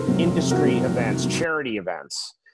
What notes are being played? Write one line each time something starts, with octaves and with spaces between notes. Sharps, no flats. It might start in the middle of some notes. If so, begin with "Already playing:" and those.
Already playing: F2 C3 D#3 A4 A#4 C5
F#3
F2
C3
D#3 F#4 A#4
F#3
F2
C3
D#3
F#3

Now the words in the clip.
industry events, charity events